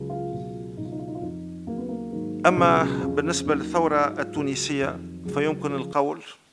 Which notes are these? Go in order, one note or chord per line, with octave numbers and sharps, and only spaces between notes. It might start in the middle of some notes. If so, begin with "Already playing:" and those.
Already playing: C#2 C#3 F#3
F4
C#2 B2 F#3
C#2 B2 F#3 D#4
F4
D#4
F4
D#4
F4
F2 F3 D#4
D#2 C#3 F#3 A#3
B3
A#3
G#2 D#3 F#3
D#4
C#2 B2 F#3 C#4
C#4
F2 C#3 F3 C#4
D#2 D#3 F#3
G#2 F#3 D#4
F4
C#2 C#3 F#3 F#4
F2 D#3 F#3
C#2 C#3 F#3 G#4
C#3 F3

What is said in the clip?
أما بالنسبة للثورة التونسية فيمكن القول